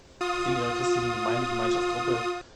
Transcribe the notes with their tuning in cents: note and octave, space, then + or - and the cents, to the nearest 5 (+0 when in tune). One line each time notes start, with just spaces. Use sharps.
F4 +25 D#6 +15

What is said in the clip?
in ihrer christlichen Gemeinde, Gemeinschaft, Gruppe